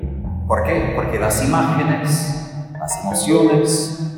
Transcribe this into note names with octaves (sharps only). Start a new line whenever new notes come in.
C#2
E1 E2 G#2 F#3
E1 C2 D#3 A3
D#5
E5 F#5 A#5
E4 C5 D5 G5
A4 D#5 C#6 D#6
D4 F4 G#4 A4 B4 C#5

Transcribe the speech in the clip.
¿por qué? Porque las imágenes, las emociones,